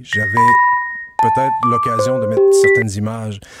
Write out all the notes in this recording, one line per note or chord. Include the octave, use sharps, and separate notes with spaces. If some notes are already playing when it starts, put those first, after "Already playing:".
A#6
B5
A#6
A5
D6
C5
G4
B6